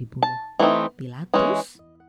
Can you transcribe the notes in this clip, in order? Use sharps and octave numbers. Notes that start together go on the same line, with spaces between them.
A5
E3 A3 C4 D#4
E3 G#3 C#4